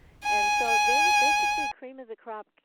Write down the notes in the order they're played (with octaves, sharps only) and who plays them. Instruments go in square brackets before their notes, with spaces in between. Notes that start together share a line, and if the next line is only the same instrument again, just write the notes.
[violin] G#5
G#5